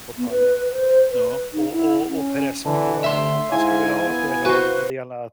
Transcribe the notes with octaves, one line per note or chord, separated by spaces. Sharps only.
B3
B4
C5
B4
D#4
E4
C#4
D3 E3 A5
A3 E5 C6
G#2 E4 F5 G#5
B3
F#4 B4 C5